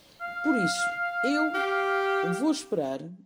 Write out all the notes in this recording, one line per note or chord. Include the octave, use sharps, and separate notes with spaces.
F5
G4